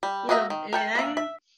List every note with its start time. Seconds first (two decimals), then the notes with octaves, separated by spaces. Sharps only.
0.03 G3
0.29 A#3 F#4 D#5 E5 A#5
0.50 D#3
0.73 A#4 G5 A5
0.95 A#3 E5
1.17 E5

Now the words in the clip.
y lo, le dan